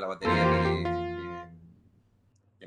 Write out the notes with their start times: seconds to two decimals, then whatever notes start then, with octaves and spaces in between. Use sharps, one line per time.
0.25 F2 E3 A#3 F4 A4 C5
0.45 G4
0.65 G4
0.85 F4